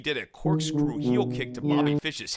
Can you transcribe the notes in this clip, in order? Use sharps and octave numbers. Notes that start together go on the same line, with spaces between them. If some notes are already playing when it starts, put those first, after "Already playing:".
D#3
D3
B2
D3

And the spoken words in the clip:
did a corkscrew heel kick to Bobby Fish's